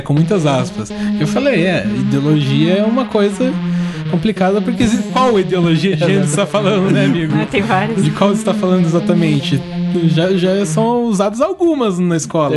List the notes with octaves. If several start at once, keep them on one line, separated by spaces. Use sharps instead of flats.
E3
F#3
G#3
G#3
G#3
G3
G#3
A3
G#3
G#3
A3
G#3
A3
G#3
F#3
F#3
F3
D#3
D#3
E3
F#3
G3
A3
G3
G#3
F3
G#3
G3
F#3
F3
E3
D3
C#3
C#3
C3
C#3
C#3
D#3
E3
G#3
A3
G#3
A3
A3
G#3
G3
F#3
F3
G#3
F3
E3
E3
D#3